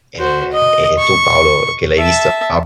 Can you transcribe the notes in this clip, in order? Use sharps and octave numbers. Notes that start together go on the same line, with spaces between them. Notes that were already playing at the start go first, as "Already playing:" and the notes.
F#4 C5
D#5
C#6
E5 A5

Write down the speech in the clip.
eh, e tu Paolo che l'hai visto no,